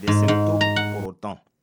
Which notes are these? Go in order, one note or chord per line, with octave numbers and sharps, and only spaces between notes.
G#2
G#2
A#5
F#5